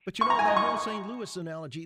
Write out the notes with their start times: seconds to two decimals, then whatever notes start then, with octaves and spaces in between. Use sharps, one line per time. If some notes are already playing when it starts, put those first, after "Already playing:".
0.21 C#6
0.30 A#5
0.39 G#5
0.48 D#5
0.57 C#6